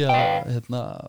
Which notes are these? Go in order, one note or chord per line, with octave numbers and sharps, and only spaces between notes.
B4 F5 G5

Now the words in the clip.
að hérna,